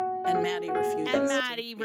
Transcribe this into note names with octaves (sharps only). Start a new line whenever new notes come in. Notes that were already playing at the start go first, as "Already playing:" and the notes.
Already playing: F#4
F#4
G#4
F#4
G#4
C#4